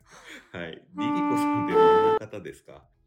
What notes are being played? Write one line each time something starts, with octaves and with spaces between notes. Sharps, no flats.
D4
A4